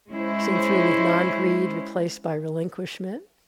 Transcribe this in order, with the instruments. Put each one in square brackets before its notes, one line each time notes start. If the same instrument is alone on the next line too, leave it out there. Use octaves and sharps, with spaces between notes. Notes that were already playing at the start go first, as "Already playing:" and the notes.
[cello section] G#3 C#4 E4 C5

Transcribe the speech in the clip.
seen through with non greed replaced by relinquishment,